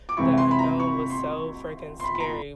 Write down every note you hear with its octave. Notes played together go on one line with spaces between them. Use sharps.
D6
C3 E3 G#3 C4 E4 C#6
C6
B5
A#5
C#6
C6
C6
B5
B5
A#5